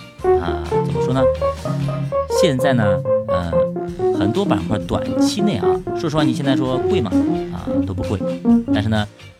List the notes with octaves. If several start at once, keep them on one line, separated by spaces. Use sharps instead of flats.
D#2 F#4
F4
C#3 F3 A4
A#4
D#2 C5
C#5
C#3 F3 D#5
D#5
D#2 C#5
A#4
C5
C#3 F3 C5
C5
A2 C5
C#5
F3 C5
F4
A2 F#4
D#4
F4
F3 D#4
C4
A2 C4
C4
C#4
F3 F4
F#4
A2 F4
D#4
F3
C#4
D#4
F4
F#2 F#4
C#4
D#4
F3 F4
C4
F#2 C#4
C4
F3 C4
A#3
F#2 C#4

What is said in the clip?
啊，怎么说呢？现在呢，嗯，很多板块短期内啊，说实话，你现在说贵吗？啊，都不贵。但是呢，